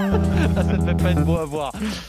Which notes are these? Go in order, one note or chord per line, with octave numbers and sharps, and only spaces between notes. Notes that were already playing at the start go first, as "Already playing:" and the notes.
Already playing: G3
E2
E2
E2
E2
E2
D3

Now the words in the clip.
Ah, ça devait pas être beau à voir.